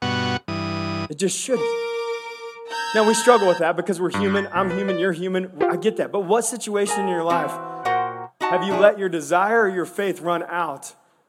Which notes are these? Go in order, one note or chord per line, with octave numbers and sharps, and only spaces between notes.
G2 B2 B3 F#4 F#5 C#6
G2 E3 D#6
A#4 D6
A#5 E6 G6 G#6
G2
A6
B1
B4
D5
F4 G4
G#4 A#4 G#5
E3 C4 F#4 C5
A#2 F#4 A#4 C5 F#5 G5
D#4 F#4 A5
D#3 D4 E4 G4 G#4